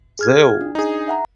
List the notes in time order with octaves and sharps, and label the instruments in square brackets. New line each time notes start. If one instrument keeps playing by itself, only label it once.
[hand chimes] G#4 F6 G#6
D4
[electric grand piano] D#4 G#4
[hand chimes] E5 F#5 A#5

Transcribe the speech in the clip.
Zeus.